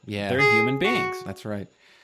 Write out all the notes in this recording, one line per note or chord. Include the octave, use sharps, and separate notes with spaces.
G#4
F#4